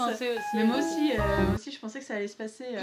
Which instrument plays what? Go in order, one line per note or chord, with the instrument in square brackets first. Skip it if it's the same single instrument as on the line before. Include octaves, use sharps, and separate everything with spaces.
[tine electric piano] G#5
[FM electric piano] E4
[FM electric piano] C2 [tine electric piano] D5 D#5 A#5
[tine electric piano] G2 [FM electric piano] F#3 F4